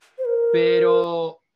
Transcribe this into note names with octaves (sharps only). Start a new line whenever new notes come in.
C5
A#4